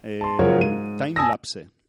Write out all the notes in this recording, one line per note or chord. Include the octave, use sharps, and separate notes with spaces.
A5 C6
C#3 F3 F#3 F#4 A#4 C#5
G#2 D#7
G#5 A5 D#6 E6 A#6